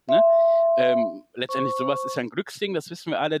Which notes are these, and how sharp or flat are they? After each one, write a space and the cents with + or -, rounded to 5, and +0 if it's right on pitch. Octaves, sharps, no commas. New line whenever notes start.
E5 +20 C6 +0
C5 +0 C#6 +0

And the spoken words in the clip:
Ne? Ähm, letztendlich sowas ist ja ein Glücksding, das wissen wir alle.